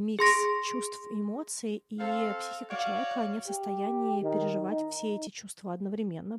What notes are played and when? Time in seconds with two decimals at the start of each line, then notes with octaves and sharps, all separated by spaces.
0.19 G#4 C6 A#6 D7
2.00 C4 A4 F5
2.70 F#4 C#5 D5 F5
3.47 G4
4.22 D#3
4.71 D#4